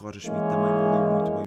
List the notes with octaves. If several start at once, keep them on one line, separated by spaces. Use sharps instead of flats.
E3 G#3 A#3 C#4